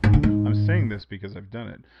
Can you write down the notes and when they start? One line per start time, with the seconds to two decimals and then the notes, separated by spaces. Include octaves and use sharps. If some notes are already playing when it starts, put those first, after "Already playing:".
0.04 G#2
0.13 D3
0.23 G#2